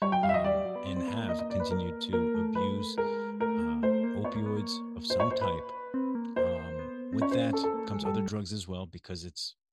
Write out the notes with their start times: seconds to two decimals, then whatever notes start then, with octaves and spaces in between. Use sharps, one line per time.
0.02 G3 C#5
0.12 F#3 G5
0.23 G3 F5
0.29 E5
0.34 F#3 D#5
0.44 G3 D5
0.55 G3
0.65 F#3
0.76 B3
0.86 C4
0.97 C4
1.08 B3
1.19 A#3
1.29 D#5
1.39 D#5
1.50 D5
1.60 B4
1.71 A#4
2.13 A#3 A#4
2.34 A3
2.55 B4
2.98 G#3 A#4
3.40 A3 A#4
3.62 A#3
3.83 A3 C5
4.04 A#3
4.24 B3 C#5
4.36 A#3
4.46 B3
4.57 A#3
5.10 C5
5.20 C#5
5.31 C5
5.41 B4
5.94 C4
6.15 A#3
6.36 A#3 C5
6.79 B3
7.13 C4
7.21 C#4 C#5
7.31 C5
7.53 A4
7.63 A4
7.74 A#3
7.84 A3
7.95 G#3
8.05 G3 A4